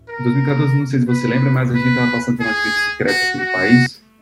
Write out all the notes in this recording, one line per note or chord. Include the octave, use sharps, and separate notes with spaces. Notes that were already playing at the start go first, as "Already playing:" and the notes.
A#4
B4
B4
G#4
F#4
F#4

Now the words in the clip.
Em 2014, não sei se você lembra, mas a gente estava passando por uma crise de crédito aqui no país